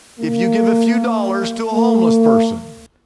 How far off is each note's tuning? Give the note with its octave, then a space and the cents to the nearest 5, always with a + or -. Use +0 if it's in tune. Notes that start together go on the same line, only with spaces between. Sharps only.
A#3 -25
A#3 -45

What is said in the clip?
if you give a few dollars to a homeless person.